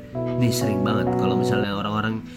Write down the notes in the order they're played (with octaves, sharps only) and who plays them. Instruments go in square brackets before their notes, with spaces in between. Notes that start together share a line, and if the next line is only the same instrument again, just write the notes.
[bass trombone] B2 [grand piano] E4
[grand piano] C#4
F#3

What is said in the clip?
Ini sering banget kalau misalnya orang-orang